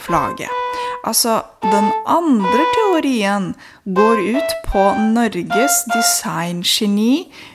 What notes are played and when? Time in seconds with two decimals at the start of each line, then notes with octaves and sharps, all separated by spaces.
0.08 C5
0.48 B4
1.63 A4
2.41 B4
3.96 C5
4.34 E5
4.73 G5
5.50 F5
5.90 F5